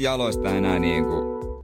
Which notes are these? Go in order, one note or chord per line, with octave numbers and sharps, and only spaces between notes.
B3 F#4 A4 B4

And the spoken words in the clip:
jaloista enää niinku